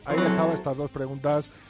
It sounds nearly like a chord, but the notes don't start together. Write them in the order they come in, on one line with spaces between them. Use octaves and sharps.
F3 C4 F#3 E4 A4